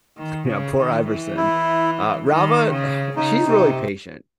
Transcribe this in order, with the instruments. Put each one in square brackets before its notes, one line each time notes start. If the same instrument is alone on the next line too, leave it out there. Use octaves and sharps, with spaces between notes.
[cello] D#3
C#3
D#3
E3
[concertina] E4
[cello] D#3
C#3
[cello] C#3 [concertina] D#4
[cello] C3